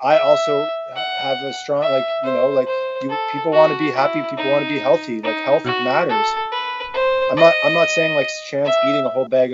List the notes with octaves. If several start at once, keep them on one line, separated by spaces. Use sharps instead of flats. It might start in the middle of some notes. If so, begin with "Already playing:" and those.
E5
F#5
E5
C5
C5
A4
F#4
E4
D#4
D#4
F#4
A4
B4
C5
D#5
E5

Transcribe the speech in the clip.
I also have a strong like you know like you people want to be happy, people want to be healthy. Like health matters. I'm not I'm not saying like Shan's eating a whole bag